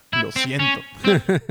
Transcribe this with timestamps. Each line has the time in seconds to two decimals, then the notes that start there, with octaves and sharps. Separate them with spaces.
0.13 E4
0.36 C4
0.59 C#4
1.04 C4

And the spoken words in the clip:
Lo siento.